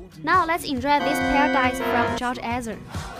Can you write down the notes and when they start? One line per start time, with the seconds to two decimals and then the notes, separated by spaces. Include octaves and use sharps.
0.99 F3 C4 C#5 D#5 F#5 B5 G6
1.80 G2 B3 E4 F4 A#4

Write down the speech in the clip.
Now let's enjoy this Paradise from George Ezra.